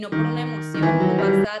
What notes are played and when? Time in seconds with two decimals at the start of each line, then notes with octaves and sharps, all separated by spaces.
0.12 D#3
0.74 D#3
0.82 E3
1.00 F#3
1.18 G3